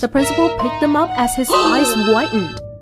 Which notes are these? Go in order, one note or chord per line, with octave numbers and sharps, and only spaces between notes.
A#4 E5
D#4 E5 C6
F#5
F#4 A5 C6 D#6 E6 G6